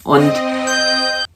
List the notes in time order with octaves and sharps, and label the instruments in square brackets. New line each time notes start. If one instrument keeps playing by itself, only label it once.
[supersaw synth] C4 D#5
[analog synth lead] G6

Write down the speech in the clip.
Und,